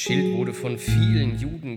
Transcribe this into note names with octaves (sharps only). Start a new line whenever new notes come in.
F#3 G#4
A1 A2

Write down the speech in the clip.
Schild wurde von vielen Juden